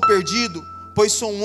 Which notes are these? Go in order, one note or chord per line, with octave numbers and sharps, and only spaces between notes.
E6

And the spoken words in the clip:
perdido, pois sou um